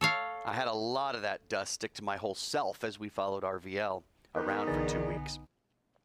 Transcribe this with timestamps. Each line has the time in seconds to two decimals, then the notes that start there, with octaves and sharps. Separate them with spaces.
0.01 A4 C#5 F5
4.36 D#3 B3 D#4 B4 D6 G6
4.67 B1 D3 E3 G#4 D5 G#5